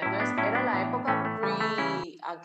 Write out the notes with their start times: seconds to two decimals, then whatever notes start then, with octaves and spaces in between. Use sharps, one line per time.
0.02 A2 F#3 C#4 E4
0.20 B3 D4
0.38 A2 F#3 C#4 E4
0.55 B3 D4
0.73 A2 E3
1.07 A2 E3 A3 C#4
1.25 A3
1.43 C#3 E3 G3
1.60 A3
1.78 C#3 E3 C#4 E4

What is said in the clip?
Entonces, era la época pre.com,